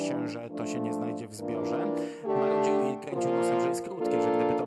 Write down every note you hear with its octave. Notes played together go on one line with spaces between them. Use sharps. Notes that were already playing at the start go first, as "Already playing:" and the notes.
Already playing: E3 G3 D4
F3 A3 D4
E2 E3 A#3 D4 F4
D3 A3 D4 G4
A#2 F3 A#3 F4
F3 A#3 D4 F4 A4